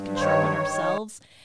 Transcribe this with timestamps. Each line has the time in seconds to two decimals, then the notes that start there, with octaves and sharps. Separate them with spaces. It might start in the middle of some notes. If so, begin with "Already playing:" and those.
Already playing: G2
0.15 C5
0.20 D#3 C#5
0.55 D#3